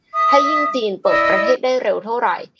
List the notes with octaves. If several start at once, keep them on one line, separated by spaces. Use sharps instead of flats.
E5 D#6
E4 D5 D#5 E6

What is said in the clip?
ถ้ายิ่งจีนเปิดประเทศได้เร็วเท่าไหร่